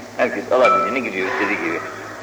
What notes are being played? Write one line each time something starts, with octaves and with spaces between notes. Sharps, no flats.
E6 D7